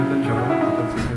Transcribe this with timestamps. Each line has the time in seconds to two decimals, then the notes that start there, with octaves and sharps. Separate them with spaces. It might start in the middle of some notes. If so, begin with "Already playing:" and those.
Already playing: C#3 F#3 E4
0.25 G#4
0.37 F#4
0.50 E4
0.61 D#4